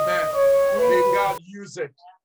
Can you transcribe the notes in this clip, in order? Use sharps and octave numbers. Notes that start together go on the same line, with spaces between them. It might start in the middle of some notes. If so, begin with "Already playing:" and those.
Already playing: D#5
C#5
B4